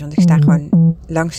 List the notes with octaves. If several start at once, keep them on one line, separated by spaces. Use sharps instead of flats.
F3
E3
D3
E3
E3